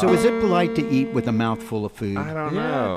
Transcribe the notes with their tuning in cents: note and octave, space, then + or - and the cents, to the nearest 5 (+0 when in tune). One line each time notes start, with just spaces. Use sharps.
G3 -35 A#3 -45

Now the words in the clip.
So is it polite to eat with a mouthful of food? I don't yeah, know.